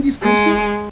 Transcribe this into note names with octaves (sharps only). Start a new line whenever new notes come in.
G#3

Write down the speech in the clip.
discurso